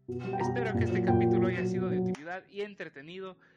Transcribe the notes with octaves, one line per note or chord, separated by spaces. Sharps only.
B2
G3
G5
B2 A#5
G3
A#2
F#3
A#2 G5
F#3
B2
F#3
B2
F#3